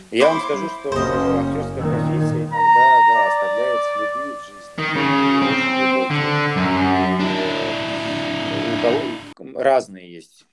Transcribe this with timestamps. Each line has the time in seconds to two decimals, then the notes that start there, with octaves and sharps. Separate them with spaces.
0.20 E4 C5 D6
0.92 F#1 A#3 C#4 C5 D#5
1.78 A#2 D#3
2.53 A#5
3.15 D5
4.78 D#3
4.96 C#3
5.42 C4
6.11 D3
6.57 F#2
7.20 D4 E4